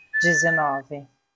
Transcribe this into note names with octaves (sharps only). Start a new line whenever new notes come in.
A6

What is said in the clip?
19.